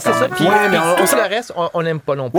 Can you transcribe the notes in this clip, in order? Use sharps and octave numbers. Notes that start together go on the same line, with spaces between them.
E4 D5
F#4
D5 F#5 G#5
G5
E4 F5
C#5 D#5